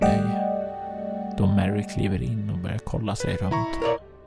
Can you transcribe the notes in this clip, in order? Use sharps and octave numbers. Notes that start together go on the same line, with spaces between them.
G3 A3 D5 D#5 F#5 G5
B4
E4 A#5 C#6
A#4 C#5 D5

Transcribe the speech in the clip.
dig då Mary kliver in och börjar kolla sig runt.